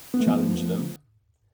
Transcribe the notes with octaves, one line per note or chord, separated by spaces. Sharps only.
B3
A3
F3